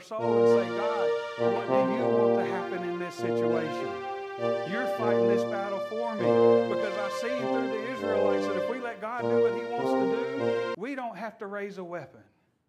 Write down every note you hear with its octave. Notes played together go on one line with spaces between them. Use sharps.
A#2 A#4
D5
A#4
A#2 G4
C3
A#2
F4
A#2 F4
C5
G4
A#2 D5
A#2
A#2 C5
D5
C3 C5
G2 C5
D5
A#2 A#4
C3 A#4
A#2 C5